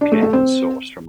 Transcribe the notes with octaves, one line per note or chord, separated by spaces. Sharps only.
D4
A3
A3
C4